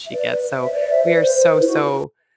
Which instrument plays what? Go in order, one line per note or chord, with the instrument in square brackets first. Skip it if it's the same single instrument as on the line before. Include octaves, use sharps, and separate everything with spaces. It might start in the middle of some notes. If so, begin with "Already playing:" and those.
[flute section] E5
B4 D5
B4
C5 E5
B4 D5
C5 E5
B4 D5
C5
C5
B4
E4
F#4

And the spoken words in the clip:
she gets. So we are so, so